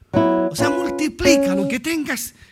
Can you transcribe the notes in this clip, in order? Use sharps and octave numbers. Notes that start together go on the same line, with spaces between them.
F#3 B3 E4
C#4 F4 B4
C#4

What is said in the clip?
O sea, multiplica lo que tengas,